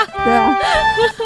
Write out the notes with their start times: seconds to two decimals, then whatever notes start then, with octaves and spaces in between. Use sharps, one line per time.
0.15 G4
0.66 A5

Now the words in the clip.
对啊。